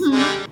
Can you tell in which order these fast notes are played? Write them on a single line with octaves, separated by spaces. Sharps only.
G#3 D3 G3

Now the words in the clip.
Uhum.